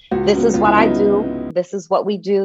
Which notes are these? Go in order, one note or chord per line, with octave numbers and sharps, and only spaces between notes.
C#2 F#4
C#3 F#3 B3
C#2 F4
E4
C#3 F#3 B3 D#4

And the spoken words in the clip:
This is what I do. This is what we do.